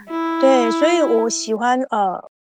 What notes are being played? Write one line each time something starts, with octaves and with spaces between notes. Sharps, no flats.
E4